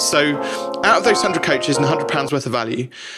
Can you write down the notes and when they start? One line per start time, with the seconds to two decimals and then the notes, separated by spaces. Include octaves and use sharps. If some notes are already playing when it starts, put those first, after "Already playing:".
Already playing: A#2 A3 C4 D#5 F5
0.34 C#3 F3 A3
1.04 A#2 F3 C4 F#4 F#5
1.28 F5
1.51 D#5
1.75 A#2 F#3 A3 A#4